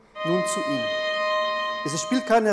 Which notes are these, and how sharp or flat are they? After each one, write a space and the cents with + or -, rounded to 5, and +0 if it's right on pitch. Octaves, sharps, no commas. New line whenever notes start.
D#5 +0 C6 +0